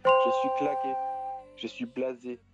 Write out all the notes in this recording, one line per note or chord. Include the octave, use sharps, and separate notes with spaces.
C5 G5 C6 F7